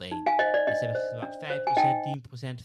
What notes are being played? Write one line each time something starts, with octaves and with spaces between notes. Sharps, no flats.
D#4
F5 G#5
C5 D#5
D5
D4 D#5
C5
D4
C5
G#5
D#4 D#5 G5